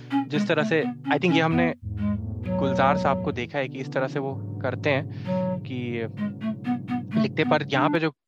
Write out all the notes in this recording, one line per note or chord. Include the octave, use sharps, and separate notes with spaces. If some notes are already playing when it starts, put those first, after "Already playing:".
Already playing: B2 D3
C#4
G#3
A3
B3
C#4
C#4
F#2 B3
E2 G#2
G#3
A2
B2
A2
B2 F#3
A2
B2
A2
B2
F#2 A2
E3 G#3
B2 D3
C#3 E3
D3 F#3
G#2 B2
F#3
G#3
A3
B3
B3
A3
B3
D4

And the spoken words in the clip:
जिस तरह से आई थिंक ये हमने गुलजार साहब को देखा है कि इस तरह से वो करते हैं कि लिखते पर यहाँ पे जो